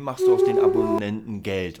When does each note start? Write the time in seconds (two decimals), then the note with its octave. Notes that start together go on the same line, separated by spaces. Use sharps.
0.19 F#4
0.37 G4
0.56 F#4
0.74 E4